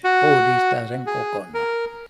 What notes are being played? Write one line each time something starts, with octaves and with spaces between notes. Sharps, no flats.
F#4
G#4
A#4